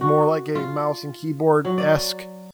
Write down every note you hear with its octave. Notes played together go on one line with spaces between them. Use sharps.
F#4
F4
F#3
D5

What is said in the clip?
more like a mouse and keyboard esque